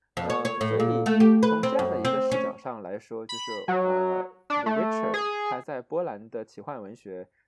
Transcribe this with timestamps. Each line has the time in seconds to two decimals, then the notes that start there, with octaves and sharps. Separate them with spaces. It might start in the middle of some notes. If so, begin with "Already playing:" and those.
0.17 F2
0.30 C#5
0.45 C#5
0.61 A2
0.80 A#2
1.06 A3
1.20 G4
1.43 B4
1.63 C4
1.79 F#2
2.05 C4
2.31 C#4
3.29 B5
3.68 F#3
4.50 D4
4.66 A3
5.14 G#4